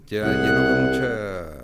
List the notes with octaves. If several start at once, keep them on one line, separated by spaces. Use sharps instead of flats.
C2 G#4 F#5